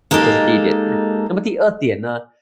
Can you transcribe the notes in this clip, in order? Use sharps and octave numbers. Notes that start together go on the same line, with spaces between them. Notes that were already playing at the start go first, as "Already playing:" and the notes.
G#3 A#3 D#4 G4 A4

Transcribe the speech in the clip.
这是第一点。那么第二点呢，